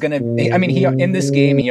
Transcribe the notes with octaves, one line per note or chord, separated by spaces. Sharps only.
A#2
C3
C#3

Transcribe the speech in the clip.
gonna, I mean, he in this game he